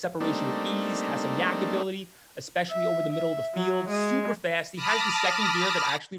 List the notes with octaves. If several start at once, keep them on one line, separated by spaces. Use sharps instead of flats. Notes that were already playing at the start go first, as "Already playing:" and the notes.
G3 A3 A#3 C4 D4 D#4
E5
E5
F#3
G#3
A5 B5 D6 D#6 F6 A#6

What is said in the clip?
separation with ease, has some YAC ability, especially over the middle of the field. Super fast. He has the second gear that actually